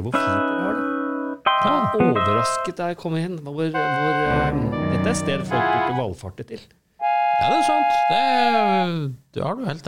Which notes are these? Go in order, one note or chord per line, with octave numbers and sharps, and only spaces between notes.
C#4 D#4 B4 E5
D#5 E5 G5 C6
F3 B3
C5 D#5 E5
C5 F#5
C#2 B2 D3
F#2 D#3 D5
E4 F4 G#4 F#5 G#5 B5
F5 G#5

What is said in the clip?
hvor fint dere har det. Jeg Ja. er overrasket da jeg kom inn. Hvor, hvor, uh, dette er et sted folk burde valfarte til. Ja, det er sant. Det, det har du helt